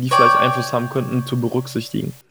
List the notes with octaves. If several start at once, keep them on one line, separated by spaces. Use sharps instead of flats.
C#5 D5 G5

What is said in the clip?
die vielleicht Einfluss haben könnten, zu berücksichtigen.